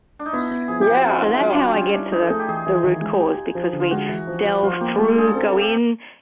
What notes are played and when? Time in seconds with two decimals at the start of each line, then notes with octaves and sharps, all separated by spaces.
0.19 D4
0.26 D#4
0.33 B3 E4
0.51 B3
0.68 F3 G#4
0.81 G4
0.87 F3
0.93 F#4
1.05 C4 F4
1.22 D#4
1.40 F#3 C#4
1.53 D4
1.58 F#3
1.64 C4
1.76 G3 C#4
1.94 D4 E4
2.12 F3 D#4
2.21 A4
2.30 A3 G#4
2.39 G4
2.48 E3 G#4
2.67 E3
2.84 D#3
3.01 G#3
3.20 G4
3.37 G4
3.55 F3
3.73 D3
3.80 F4
3.91 G#3 F#4
4.09 E3
4.27 F3
4.45 F3
4.63 F3 F4
4.81 A#3 G4
4.99 G#3
5.08 A4
5.17 D4 G#4
5.27 A4
5.35 C4
5.53 C4
5.61 G4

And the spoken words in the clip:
Yeah. So that's oh. how I get to the the root cause because we delve through, go in